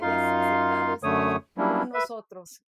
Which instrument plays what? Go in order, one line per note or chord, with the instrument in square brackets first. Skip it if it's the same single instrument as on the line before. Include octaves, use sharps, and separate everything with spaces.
[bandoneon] F#2 D#4 F4 F5 C6
F#2 D3 A3 C#5 D#6
F#3 G3 A#3 C#4 D4 E4
B4 E5